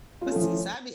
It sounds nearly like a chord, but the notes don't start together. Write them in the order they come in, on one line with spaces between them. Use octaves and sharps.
F4 C#4 A3 F3 E3